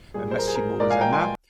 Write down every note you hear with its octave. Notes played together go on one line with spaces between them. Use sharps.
A#2 G3 G#4
C5
A#4
G#4
A#4
A#2 G#3 A#4 D5
F5 G#5
G5 A#5
G#5 C6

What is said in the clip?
euh, Massimo Ozana,